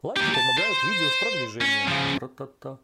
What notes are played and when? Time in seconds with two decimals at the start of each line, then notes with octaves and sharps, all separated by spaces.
0.17 A#3 G4
0.35 A5
0.58 C5
1.62 C#4
1.88 C#3 F3